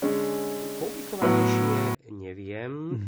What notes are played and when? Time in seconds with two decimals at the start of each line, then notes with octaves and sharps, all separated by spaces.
0.02 D3 G#3 C#4
1.22 A2 F#3 B3 F#4